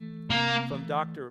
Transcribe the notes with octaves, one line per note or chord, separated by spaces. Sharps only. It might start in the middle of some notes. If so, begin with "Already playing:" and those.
Already playing: E3 A3
C3 A#3
E3 A3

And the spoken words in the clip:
from Dr.